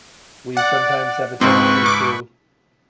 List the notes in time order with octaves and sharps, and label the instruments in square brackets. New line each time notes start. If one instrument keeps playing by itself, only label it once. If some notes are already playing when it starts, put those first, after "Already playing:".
[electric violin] D5 [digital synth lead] F#5
[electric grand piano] C#2 G#2 [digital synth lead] C4 [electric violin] B4 C#6
[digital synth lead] D6